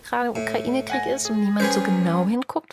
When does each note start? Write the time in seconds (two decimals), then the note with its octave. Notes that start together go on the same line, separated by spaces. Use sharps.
0.35 A2
0.90 F#5 G#5 A#6
1.25 G#4
1.60 G3 C#4 G#4 B4 C5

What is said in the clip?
gerade Ukraine-Krieg ist und niemand so genau hinguckt,